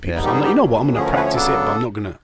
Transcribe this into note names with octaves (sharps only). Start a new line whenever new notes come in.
G#2 D#3 G3 B3 D#4
G4
G#4
G4
D#2 D#3 F#3
D2 D3 F3 A3 C#4 G#4
A#4
B4
C#5
C#3 F#3 B3 D4 A4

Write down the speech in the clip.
people. Yeah. So I'm like, you know what? I'm gonna practice it, but I'm not gonna.